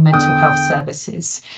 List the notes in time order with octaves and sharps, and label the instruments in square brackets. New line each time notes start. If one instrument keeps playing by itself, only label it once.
[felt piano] E2 D3 D#6 [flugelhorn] G5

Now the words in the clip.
mental health services.